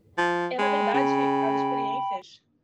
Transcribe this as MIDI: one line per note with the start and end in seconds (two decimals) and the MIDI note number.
0.18 0.47 53
0.59 0.93 56
0.59 2.16 79
0.59 2.16 83
0.94 2.02 49